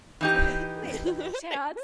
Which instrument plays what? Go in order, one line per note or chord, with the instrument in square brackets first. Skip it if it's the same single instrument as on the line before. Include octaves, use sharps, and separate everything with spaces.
[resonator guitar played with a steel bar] E3 D#4 G4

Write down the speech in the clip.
Okay. nee, Scherz.